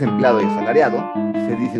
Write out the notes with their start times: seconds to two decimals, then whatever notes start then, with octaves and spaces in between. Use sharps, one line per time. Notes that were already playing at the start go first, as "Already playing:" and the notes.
0.06 G#2 G#4
0.25 G#2 B4
0.43 G#3 A4
0.61 G#2 F4
0.79 G#3
0.98 D4
1.15 G#2 E4
1.34 G#2 E4
1.52 D4 F4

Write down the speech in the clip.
empleado y asalariado, se dice